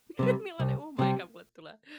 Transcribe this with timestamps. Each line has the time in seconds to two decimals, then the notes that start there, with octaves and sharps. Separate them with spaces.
0.19 C3 G3
0.60 C2
0.99 C3 G3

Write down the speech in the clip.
millainen uhmaikä mulle tulee.